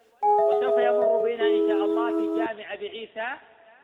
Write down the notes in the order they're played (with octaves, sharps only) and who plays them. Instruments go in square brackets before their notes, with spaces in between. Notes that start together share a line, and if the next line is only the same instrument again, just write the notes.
[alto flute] G#4 [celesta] G#5
[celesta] E5
F#5
E5
D#5
E5
A4
[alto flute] E4 [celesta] G#4